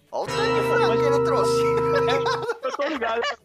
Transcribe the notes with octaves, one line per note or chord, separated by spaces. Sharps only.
D#2 C3 A#4 B5 E6